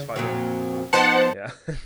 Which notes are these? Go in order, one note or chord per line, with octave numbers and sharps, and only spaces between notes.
F2 A#2 F#3
F3 B3 D#4 C5 F#5 A5